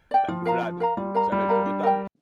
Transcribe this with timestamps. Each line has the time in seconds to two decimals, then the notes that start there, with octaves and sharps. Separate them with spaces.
0.11 D5 G5
0.28 F3 F4
0.45 A#4 F5 A#5
0.62 F4
0.80 A#4 F5 A#5
0.97 G3 F4
1.14 A#4 F5 A#5
1.32 G3 F4
1.49 A#4 F5 A#5
1.66 D4
1.83 A#4 G5